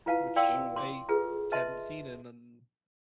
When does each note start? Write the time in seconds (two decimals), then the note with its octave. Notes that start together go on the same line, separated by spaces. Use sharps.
0.06 E4 F4 B4 F5 F#5 A5
0.36 D5 F5 G5 C6 D6 E6
0.76 C6 D6
1.09 F4 G#4 A4 B4
1.52 B4 D#5 E5 A5 C6